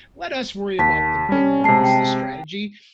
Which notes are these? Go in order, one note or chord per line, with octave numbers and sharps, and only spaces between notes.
D#2 A5 B6
G3 C#4
C3 G#3 A5 C7
G5